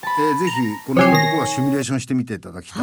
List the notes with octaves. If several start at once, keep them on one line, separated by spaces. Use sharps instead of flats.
A5 B5
A#5
F3 F#3 G4 C#5 G#5 C7
D#3 A#6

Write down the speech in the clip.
えーぜひ、この辺のところはシミュレーションしてみていただきたい。